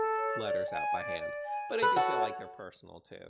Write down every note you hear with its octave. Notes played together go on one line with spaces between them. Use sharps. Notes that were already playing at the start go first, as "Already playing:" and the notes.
Already playing: A4
C#5
D5
G#5
D5
D5
G#5
A4
B4
F#4 A4 C#5